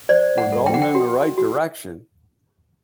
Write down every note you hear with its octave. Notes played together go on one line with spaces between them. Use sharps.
C5 D5
F#5
A4
G5
F#5
G5
F#4
F#4